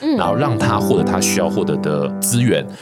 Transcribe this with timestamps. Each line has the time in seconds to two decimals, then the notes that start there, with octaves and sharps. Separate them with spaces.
0.23 B3 D5
0.42 E3
0.61 G2
0.80 G3
0.99 B3
1.18 E3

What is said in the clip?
然后让他获得他需要获得的资源，